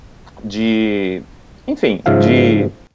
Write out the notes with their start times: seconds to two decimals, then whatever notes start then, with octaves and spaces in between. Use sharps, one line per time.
2.06 G#2 C#3 F3 E5 F5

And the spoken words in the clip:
de, enfim, de,